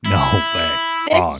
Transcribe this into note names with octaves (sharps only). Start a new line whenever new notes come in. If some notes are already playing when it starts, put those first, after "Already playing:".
E4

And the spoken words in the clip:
No way. This Wrong.